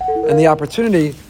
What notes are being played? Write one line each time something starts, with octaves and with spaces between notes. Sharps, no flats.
F#5
A4
E4
A#4
F5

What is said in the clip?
and the opportunity